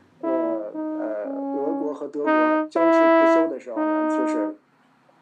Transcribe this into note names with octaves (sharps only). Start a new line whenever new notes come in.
E4
D#4
C#4
D#4
E4
D#4